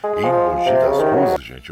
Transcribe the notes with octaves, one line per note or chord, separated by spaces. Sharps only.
G#3
F3
C3
C#3
D#3
F#3